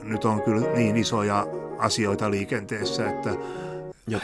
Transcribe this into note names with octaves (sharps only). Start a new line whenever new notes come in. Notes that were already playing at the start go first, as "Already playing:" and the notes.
Already playing: C#3 A#3 D#4
G#4 C#5
G#4 C#5
D#3 F#3 C#4 A#4 D#5
D#3 A#3 D#4 G#4 C#5
F#4 A#4
G#4
G#4
C#3 A#3 D#4 F#4
C#3 A#3 C#4 F#4
G#4
F#4 A#4
D#3 F#3 C#4